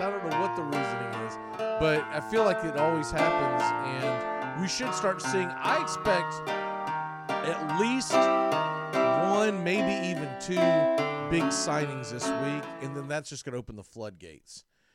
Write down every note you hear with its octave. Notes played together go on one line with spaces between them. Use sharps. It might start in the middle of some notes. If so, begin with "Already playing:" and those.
Already playing: G3 A#3
A#2
G3 A#3
A2
F#3
A3
A2
F#3 A3
A#2
F3 A3 D4
A#2
F3 A3 D4
C3
D#3 F#3
C3
D#3 F#3
D#3
G3 A#3 D#4 G4
D#3
G3 A#3 D#4 G4
D#3
G3 C4 E4 G4
D#3
G3 C4 E4 G4
G3
C4 E4
G3
C4 E4
D3
F#3 A3 C#4
D3
F#3 A3 C#4
E3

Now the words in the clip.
I don't know what the reasoning is, but I feel like it always happens, and we should start seeing. I expect at least one, maybe even two big signings this week, and then that's just going to open the floodgates.